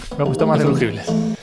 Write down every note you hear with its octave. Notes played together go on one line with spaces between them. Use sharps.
B3
D#2
A3
E2 B3
E2 A3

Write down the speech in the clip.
Me gusta No más el fungibles.